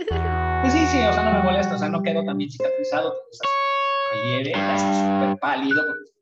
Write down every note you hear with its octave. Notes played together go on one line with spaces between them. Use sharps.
E2 F#4
G3
C5
C#5
G2
F#6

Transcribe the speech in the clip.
pues sí, sí, o sea, no me molesta, o sea, no quedó también cicatrizado, con relieve, ya está súper pálido, porque